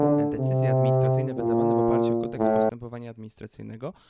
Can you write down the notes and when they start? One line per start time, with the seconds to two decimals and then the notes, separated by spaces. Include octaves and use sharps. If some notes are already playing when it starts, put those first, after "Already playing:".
Already playing: D3
0.38 C3
1.37 A#2
2.39 A2